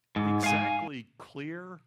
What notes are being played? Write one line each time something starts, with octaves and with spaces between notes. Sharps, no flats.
G#2
F5 G#5